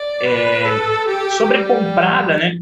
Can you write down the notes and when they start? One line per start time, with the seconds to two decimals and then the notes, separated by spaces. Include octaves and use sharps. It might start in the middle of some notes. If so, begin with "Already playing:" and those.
Already playing: D5
0.25 B4
0.65 A4
1.07 G4
1.49 G3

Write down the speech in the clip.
é, sobrecomprada, né?